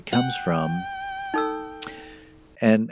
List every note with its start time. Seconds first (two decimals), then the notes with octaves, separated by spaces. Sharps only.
0.13 F#5 G5
1.34 D#4 A4 E6